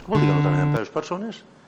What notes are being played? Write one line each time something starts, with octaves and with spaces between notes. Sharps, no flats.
D3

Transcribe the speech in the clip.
Què vol dir que no treballen per les persones?